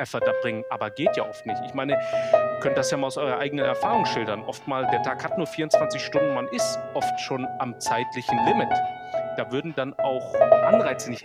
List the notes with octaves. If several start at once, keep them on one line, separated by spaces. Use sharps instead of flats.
C5
D#5
F#5
E5
E5
D#5
C#5
C5
A4
C#5
G#5
A5
F#5
G#5
E5
D#5
C#5
E5
F#5
F#5
A5
G#5
A5
G#5
F#5
E5
E5
C#5
D#5
D#5
E5
D#5